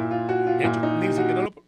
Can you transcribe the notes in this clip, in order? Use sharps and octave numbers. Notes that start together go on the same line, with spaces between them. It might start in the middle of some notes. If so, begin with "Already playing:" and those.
Already playing: A#2 E4
F4
F#4
F4
A#2 E4
D#4
G4
F#4